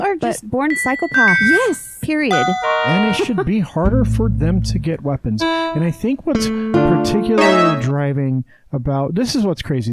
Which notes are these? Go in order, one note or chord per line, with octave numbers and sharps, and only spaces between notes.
B6
G6
C#7
F#5 D#6 F#6
A#4 D#5 C6 C#6
A#1 A2
E4
A3
D3 D4 F4
D#4 C#5 E5 G#5